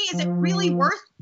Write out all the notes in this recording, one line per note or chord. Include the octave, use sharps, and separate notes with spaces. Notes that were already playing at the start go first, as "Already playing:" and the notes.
F3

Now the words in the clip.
Is it really worth